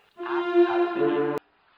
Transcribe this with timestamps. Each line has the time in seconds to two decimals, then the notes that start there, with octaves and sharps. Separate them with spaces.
0.20 F4
0.98 D3